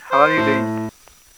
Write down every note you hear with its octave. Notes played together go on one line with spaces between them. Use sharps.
C5
A2